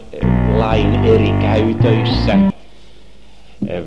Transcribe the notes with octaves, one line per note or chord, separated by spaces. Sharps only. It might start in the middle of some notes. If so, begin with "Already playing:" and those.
B1
G1
A#2 C4
A#1
G3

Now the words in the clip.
eh, lain eri käytöissä.